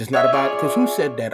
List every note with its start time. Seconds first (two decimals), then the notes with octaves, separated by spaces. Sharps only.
0.13 C#5 D#5 E5
0.33 F4 G#4 C#5 D5